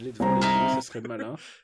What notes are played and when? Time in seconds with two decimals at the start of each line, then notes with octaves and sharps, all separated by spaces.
0.20 C2 C5 A#5
0.41 D#4 E4 A#4
0.60 C4